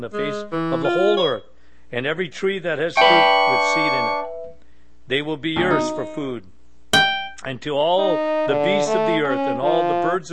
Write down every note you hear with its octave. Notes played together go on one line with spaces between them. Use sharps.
G#3
E3
F4
C#5
D4 B4 E5 G5 B5 C#6
D2
D#4
G5
D#4
D3
A3
C#4
F3